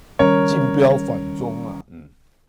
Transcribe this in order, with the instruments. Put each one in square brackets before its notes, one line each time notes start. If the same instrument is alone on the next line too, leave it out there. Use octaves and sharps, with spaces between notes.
[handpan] D#3 G3 C#4 [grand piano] A#4 C#5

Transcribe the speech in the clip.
竞标反中啊，嗯，